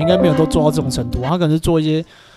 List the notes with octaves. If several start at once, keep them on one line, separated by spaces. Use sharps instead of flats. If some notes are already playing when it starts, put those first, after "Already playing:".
E5
D5
C4 D4 C5
B3
F2
C4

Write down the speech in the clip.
应该没有都做到这种程度。啊他可能是做一些，